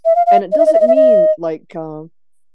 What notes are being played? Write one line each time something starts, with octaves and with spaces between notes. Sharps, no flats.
E5
F5
F5
D#5
E5
D#5
E5
D#5
E5
D#5